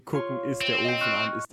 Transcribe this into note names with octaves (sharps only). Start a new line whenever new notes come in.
F4 C#5 C6
C4
D#5 G5
C#6 F6 F#6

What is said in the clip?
gucken, ist der Ofen an, ist